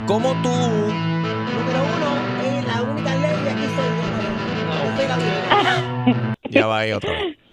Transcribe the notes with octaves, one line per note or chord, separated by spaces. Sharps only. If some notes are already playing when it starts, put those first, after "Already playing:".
Already playing: A2
E3
A2
E3
A2 A3
B3
E3
B3
A3
B2 G3
B2
A2
E3
F#3
A2 G3
A3
E3
A3
A2 G3
G3
E3 G3
B3
A3
A2 G4
E4
E3
F#4
B2
B2
A2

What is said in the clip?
¿Cómo tú? Número uno, es la única lady aquí soy yo, no es ella. Oh yo soy la original. Ya va ahí otra vez.